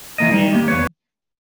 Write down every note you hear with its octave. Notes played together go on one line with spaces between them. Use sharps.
E3 A#3 D#5
G3 D#4
A#3 G4
E2 B4 C#5